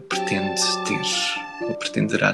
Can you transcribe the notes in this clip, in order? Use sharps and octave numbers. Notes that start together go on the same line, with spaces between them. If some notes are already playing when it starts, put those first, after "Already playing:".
F#3 C4 G4 A5